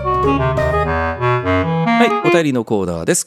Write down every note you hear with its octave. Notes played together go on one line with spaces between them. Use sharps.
F#4
C#4
C3
C3
G#4
E2
B2
F#2
E3
A#3
G#4
F4